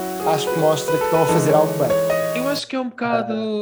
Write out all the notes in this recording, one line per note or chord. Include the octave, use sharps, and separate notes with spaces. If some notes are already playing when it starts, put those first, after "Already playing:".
Already playing: F#3 C#4 E4 F#4
G#4
B4
B4
A4
B4
E3 G#3 D#4 A4
C#5
C#5
D#5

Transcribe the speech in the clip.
acho que Eu- mostra que estão a fazer algo bem. Eu acho que é um bocado.